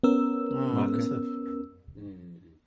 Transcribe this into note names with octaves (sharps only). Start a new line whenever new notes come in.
B3 C#4 A#4 E6